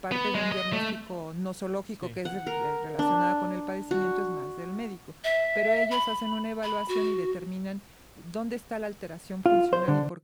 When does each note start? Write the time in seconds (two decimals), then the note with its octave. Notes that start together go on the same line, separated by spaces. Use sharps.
0.12 B3
0.35 G#3
0.52 D#5
0.73 A3
2.25 F#5
2.47 A#4
2.99 D4
3.91 F#4
5.24 E5
5.91 B5
6.63 B5
6.88 F#4
9.46 F4
9.73 C5
9.88 D3